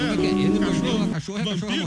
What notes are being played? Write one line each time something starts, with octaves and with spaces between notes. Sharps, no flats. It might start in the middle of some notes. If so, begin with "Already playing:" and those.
D4
F#4
G3
D#4
C4
F3
A3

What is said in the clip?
Como é que é? Ele mordeu a cachorra e a cachorra vampiro.